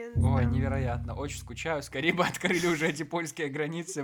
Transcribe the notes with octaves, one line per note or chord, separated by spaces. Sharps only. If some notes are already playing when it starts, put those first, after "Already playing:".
C2 F#2 A#3